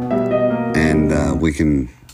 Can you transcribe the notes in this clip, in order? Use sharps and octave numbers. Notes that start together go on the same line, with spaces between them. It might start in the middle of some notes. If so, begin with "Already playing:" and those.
Already playing: B2
G3 E5
B2 D#5
A#3
B2
G3
E2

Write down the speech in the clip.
And uh, we can,